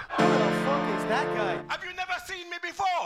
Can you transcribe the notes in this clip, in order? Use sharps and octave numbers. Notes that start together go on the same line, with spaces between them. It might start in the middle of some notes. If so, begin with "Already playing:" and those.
D3 F3 A3 D#4 F4